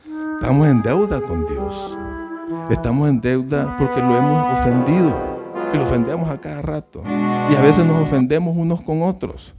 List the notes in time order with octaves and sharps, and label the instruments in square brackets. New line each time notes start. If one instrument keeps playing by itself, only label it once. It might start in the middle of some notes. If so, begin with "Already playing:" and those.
[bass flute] D#4
G#4
G3
E4
E3
[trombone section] B3
F2 B2 D#3 F3 G3
F#3 G#3 B3 F4
[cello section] B2 G#3 D4 F#4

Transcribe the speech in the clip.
Estamos en deuda con Dios. Estamos en deuda porque lo hemos ofendido. Y lo ofendemos a cada rato. Y a veces nos ofendemos unos con otros.